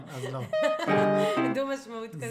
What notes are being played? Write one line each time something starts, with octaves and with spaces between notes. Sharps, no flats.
D#5
D3 G3 G#4 D#5
C3 E4